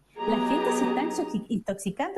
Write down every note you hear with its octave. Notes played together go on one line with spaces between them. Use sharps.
F#3 B3 G4 G#4 D#5 A#5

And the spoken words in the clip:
La gente se está intoxicando,